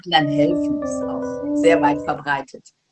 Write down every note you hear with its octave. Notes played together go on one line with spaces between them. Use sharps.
D4 D#5
D5
C4 D5
B4
B4
D4
D#5
B4
C5